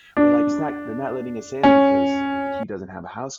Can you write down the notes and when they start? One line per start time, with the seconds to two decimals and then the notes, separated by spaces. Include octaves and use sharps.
0.17 D4
1.63 C#4